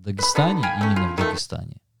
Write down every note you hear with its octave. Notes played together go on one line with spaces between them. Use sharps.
B4 B5
D3 B3 D#4
F5 G5 G#5 B5
A3 C#4
F4
D#3 F3 A3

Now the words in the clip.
Дагестане, именно в Дагестане,